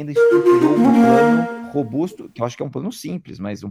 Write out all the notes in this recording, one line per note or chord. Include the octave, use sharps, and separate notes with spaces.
A#4
F4
F4
D#4
A#3
C#4
A#3